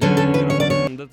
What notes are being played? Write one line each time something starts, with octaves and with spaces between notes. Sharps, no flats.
E2 D3 F#3 C#4 A4
A4
B4
C#5
D5
C#5